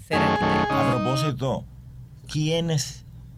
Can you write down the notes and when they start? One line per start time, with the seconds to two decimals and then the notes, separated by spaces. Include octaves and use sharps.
0.13 F#2 D#3 A3 C#4 G#4
0.41 F#2 D#3 A3 C#4
0.70 C#3 G#3 C#4 D#4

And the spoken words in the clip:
ser arquitectos. A propósito, ¿quiénes